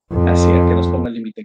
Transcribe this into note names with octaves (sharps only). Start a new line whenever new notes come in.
F2